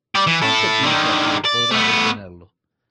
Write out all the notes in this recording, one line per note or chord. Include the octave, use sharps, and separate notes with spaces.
G4 D5
E3
E4 A4
D3 D#3
D5
A3 B3